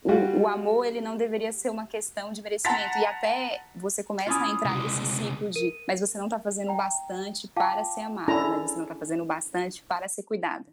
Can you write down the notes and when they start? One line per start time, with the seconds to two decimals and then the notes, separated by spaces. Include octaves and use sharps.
0.08 G3 F4 F#4
2.65 F#5 A5 A#5 C6 A6 B6
4.26 C#4 E4 F4 C#5 D6 D#6
4.65 C2 G#3
5.56 A#4 D#7
6.69 G5 A#5
7.56 F4 F5 G5 A5 D6
8.28 C#4 D4 E4 G#4 A4 A#5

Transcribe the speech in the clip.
O, o, amor, ele não deveria ser uma questão de merecimento. E até você começa a entrar nesse ciclo de, mas você não tá fazendo bastante para ser amada, mas você não tá fazendo bastante para ser cuidada.